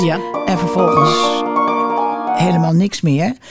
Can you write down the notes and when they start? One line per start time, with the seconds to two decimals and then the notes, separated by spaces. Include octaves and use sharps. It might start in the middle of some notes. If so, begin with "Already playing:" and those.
Already playing: A#3 B5
0.12 F4
0.34 D4 D6
0.56 A#3
0.78 A#3 D#6
0.88 D6
0.97 F4 C#6
1.06 D6
1.23 D4
1.46 A#3
1.56 C#6
1.68 A#3 D6
1.90 A#3
1.97 G#5
2.12 D#4
2.27 F#5
2.34 D#4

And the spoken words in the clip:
ja. En vervolgens helemaal niks meer.